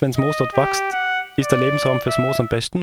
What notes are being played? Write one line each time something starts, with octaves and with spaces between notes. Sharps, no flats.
D#5
G4
F#5
D5
E5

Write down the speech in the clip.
wenn das Moos dort wächst, ist der Lebensraum fürs Moos am besten